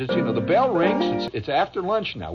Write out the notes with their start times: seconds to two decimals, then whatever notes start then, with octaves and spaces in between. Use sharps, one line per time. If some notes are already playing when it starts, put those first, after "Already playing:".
0.09 C3 G3 A#3 C5
0.75 C5
0.82 G3 A#3 D4 G4 A#4 D5
1.00 F4 F5